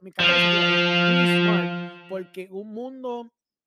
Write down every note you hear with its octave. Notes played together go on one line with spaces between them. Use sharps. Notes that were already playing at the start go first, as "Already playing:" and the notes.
F3 F4